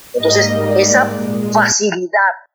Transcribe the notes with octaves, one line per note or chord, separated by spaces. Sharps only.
G#2 G3 A#3 D#5
D5
A#2 G#3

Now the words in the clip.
Entonces, esa facilidad